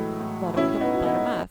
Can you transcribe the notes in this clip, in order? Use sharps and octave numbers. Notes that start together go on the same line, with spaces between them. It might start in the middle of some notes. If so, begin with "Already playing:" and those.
Already playing: A2 E3 F#3 G#3 A3
A2
B2 C#4 E4
B3 D#4
B2
B3 D#4